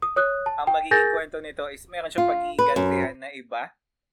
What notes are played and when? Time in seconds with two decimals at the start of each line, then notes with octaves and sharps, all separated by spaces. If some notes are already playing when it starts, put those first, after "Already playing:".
0.02 D#6
0.16 C#5 D#6 F#6
0.46 A5
0.67 G5
0.91 G#4 A#4 G#5 G6 A6 A#6
2.18 F4
2.59 B4
2.76 F#2